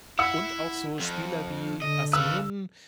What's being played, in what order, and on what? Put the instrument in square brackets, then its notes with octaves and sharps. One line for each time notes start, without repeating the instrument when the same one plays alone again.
[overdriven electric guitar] E4 B5 [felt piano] F#5 E6 C#7
[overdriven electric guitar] F2
[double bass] D3 [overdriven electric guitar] D#5
[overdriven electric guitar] B4 F5 [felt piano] E6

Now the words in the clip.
und auch so Spieler wie Asmun,